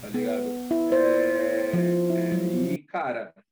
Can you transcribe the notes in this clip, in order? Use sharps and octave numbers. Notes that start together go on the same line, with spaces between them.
B3
E4
C5
F3
E4
F#3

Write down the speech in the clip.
tá ligado? É, e, cara,